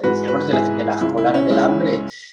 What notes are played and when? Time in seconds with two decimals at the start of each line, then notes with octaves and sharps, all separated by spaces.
0.03 G#2 E3 G#3 F#4 B4
0.28 F#4 B4
0.52 G#2 E3 G#3 E4 G#4
1.01 C#2 C#3 G#3 E4
1.17 E4
1.34 C#4
1.50 C#2 C#3 G#3 E4